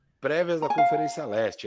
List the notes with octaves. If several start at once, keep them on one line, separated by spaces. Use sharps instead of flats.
A#5
G#5
F5